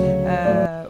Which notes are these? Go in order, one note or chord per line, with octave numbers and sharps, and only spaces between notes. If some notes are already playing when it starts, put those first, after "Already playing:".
Already playing: D2 C#3 F#3 C#5
A2 F#3 A3 D5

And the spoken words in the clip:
Euh,